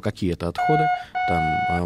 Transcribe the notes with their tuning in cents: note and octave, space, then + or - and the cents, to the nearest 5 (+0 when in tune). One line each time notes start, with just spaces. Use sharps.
F#5 -40
F#5 -15